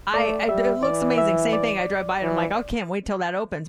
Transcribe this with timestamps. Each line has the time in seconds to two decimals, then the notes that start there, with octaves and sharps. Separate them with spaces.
0.13 A3 D5
0.48 G3 E5
0.83 E3 D5
1.18 E5
1.53 D5
2.22 E3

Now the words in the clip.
I, I- It looks amazing. Same thing. I drive by and I'm like, I can't wait till that opens.